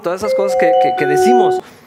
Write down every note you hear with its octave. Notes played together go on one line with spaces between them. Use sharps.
C5
F#5
F#5
F#4
F#5